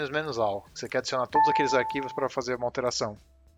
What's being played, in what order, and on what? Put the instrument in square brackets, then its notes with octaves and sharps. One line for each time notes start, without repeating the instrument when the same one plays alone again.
[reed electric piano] A5